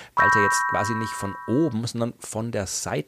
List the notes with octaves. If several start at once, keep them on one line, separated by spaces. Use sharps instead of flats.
B5 C#6 E6 G6 A#6